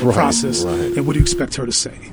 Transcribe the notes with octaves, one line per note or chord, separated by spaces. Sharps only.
A#3
F4
F4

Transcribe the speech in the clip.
the Right, process? right. And what do you expect her to say?